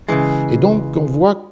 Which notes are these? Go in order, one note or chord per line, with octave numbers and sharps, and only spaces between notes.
C#3 E3 G#3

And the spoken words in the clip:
Et donc, on voit